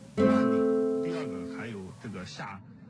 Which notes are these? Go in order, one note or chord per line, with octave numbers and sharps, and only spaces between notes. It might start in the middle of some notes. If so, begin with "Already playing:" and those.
A3 C4